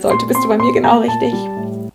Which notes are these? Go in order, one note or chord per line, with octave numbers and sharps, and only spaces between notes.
A#2 C6
C4 C6
A#2 C6
A3 A#5
A#2 A5
G3
A2